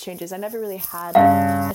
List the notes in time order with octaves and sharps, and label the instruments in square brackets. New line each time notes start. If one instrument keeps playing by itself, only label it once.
[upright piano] G2 C#3 [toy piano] F5